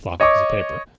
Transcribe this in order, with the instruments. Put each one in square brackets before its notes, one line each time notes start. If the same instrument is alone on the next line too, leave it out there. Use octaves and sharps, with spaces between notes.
[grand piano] C#5 D#5 C#6 D6